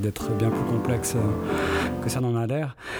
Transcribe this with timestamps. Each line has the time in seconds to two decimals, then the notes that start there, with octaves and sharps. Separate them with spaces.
0.20 D3 A3 D4 G4
0.51 G2 E3 B3 F4
0.84 F1 E2 C3
1.16 F1 F2 E3 A3 D4
1.48 E1 E2 C3 G3 D4
1.80 C2 C3 F3 B3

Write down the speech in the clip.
d'être bien plus complexe euh, que ça n'en a l'air.